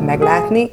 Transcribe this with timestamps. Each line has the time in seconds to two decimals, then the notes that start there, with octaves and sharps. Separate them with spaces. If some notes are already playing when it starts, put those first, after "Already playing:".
Already playing: B1 A2 F#3 A3
0.22 G#4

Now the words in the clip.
meglátni,